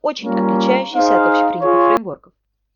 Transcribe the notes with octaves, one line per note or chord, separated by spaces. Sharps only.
G3 A#3 C#4 F4 A#4
D#4 G#4 C5 F5
F4 G#4 C#5 F5